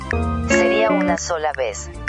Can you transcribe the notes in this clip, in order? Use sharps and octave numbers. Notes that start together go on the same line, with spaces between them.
E2 A#3 D#6
A3 C#4 F4 C#5
F#3 D4